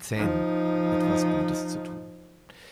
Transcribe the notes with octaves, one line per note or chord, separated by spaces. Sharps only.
F3 D#4